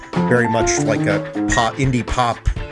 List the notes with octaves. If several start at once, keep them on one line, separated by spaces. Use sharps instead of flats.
F2
A#3
A5
F4
D3
D#3
C#5
G#2
A#6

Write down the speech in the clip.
very much like a pop indie pop.